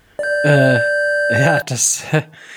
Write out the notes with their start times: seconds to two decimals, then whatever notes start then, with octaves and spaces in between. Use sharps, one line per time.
0.19 D5 G6